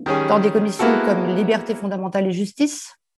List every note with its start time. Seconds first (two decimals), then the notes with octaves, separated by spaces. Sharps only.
0.06 D#3 G3 C#4 G#4
0.79 G#3 A#3 B3 E4 F#4 A4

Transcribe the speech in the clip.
dans des commissions comme liberté fondamentale et justice,